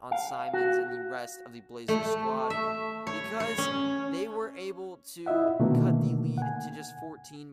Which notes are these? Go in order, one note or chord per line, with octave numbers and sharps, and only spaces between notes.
F5
F#4
A3
E5
C#5
C#5
C#4
E4 F4 D#5 E5 F#5
B2 D3 D#3 A3 A#3
F#5 G#5